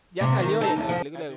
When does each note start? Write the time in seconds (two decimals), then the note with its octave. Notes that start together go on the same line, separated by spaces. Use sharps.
0.21 C3
0.39 D#3
0.61 D#4 A4
0.76 E2
0.89 F3